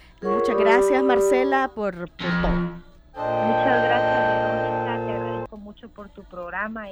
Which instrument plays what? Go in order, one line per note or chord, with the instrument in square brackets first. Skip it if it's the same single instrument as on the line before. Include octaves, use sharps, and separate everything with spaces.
[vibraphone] F4 G#4 A#4 C#5 F#5 C#6
G4 D5 B5 D6 D#6
[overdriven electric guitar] F2
[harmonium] A#2 A4 C5 [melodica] D4 [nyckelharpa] D#5 [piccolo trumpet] G5